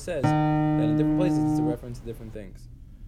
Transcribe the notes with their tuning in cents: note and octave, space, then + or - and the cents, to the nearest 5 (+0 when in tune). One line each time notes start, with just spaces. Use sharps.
D#3 -35